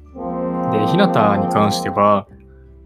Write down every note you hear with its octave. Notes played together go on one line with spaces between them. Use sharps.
F3 G#3 A#3 C4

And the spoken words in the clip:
で、日向に関しては、